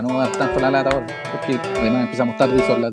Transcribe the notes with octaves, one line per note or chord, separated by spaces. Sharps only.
A3
G3
F#3
E3
D3
E3
E3
E3
G3
A3
G3
A3